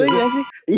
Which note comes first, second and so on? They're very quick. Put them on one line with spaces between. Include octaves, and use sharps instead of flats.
B5 F6 D6